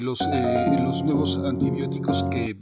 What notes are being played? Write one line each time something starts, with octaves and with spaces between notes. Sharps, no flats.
F#2 F#5
F5
D#5
F5
C#3 F3
F#2
C#3 F3
F#2 F5